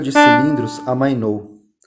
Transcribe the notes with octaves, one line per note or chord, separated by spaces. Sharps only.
D4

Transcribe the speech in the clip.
de cilindros amainou.